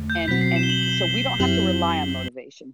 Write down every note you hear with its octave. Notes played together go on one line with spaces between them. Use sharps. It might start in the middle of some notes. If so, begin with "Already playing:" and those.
Already playing: E2 D3 A3
G6
B2 F#3 C4 F#4 B6
C7
E7
G7
F#7
G7
F#2 F#3 C4 E4 G4 F#7